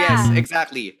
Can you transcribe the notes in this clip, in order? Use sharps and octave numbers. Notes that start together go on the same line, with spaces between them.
A#2
A#2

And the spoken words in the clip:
yes, exactly.